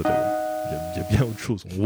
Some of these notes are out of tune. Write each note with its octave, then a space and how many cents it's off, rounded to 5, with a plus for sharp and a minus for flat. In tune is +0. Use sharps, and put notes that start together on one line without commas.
D#4 +0 D#5 +0 F#5 +0